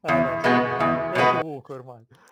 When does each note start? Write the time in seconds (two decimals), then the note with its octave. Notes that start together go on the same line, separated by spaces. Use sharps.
0.08 E2
0.44 B2 G#3 B3
0.80 E2
1.15 B2 G#3 B3